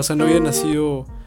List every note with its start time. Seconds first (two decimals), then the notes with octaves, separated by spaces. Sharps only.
0.19 A#3 F4
0.53 G4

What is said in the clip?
O sea, no había nacido